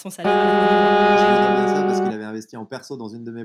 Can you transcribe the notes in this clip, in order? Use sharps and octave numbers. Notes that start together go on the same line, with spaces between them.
G3 G#3 F#4